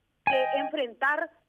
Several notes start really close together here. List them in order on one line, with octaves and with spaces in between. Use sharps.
G#5 G5 D#5